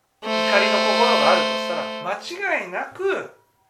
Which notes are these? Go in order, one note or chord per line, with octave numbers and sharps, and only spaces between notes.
A3 C5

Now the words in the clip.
怒りの心があるとしたら間違いなく